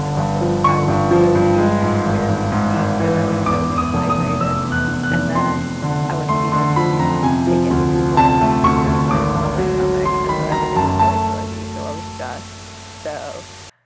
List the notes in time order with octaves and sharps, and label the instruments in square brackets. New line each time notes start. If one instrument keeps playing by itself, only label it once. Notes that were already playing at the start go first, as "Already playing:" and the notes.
Already playing: [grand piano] G1 D3
G2
F3
D3 C#6
G2
F3
G2
G#3
G#2
G#1
G#1
G#2
G#1
E3
G#1
E2 D6
E2
D#6
F1
D#6
F1
F1 E6
E2
F#6
E2
F#6
F1
F2 C6
F2
D3
D3
A3 C6
D3 C6
F3 B5
F2 A#5
C3 G#5
F3
D2
F3
C3 A5
A3
D2 C#6
D2
G#1 D6
G#1
F#3
F#3
F#3 C6
D#3 B5
F#3 A#5
F#2 A5
A3 A5